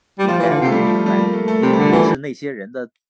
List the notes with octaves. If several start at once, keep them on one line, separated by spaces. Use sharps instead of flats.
G3
F3 F4
E3
D3
C3
A3
G3
F3
F3
G3
A#3
A3
A3
C3 G3
G3
D3
F3
E3 G3